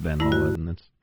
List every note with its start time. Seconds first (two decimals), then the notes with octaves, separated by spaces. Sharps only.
0.20 G2 D3 A3 E4
0.32 F#4